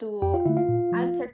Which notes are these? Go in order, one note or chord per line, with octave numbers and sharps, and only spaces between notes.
F2 G4 G5
F4 F5
D3 A3 E4 E5
F4 F5
A#2
F3 A3